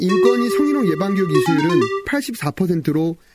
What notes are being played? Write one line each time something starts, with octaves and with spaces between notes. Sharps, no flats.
F#4
G4
F#4
C#4
D#4
F4
G4